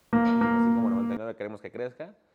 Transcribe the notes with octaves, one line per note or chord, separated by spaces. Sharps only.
A#3
A#3